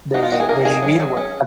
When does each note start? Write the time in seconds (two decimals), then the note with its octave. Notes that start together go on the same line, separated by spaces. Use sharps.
0.14 D#4 F#4
0.23 F4
0.32 D#3 F#4
0.40 G#4
0.49 A#3 A#4
0.65 D#3 G#4
0.83 F#3
1.00 F#3
1.17 C#4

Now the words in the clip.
de, vivir, güey. La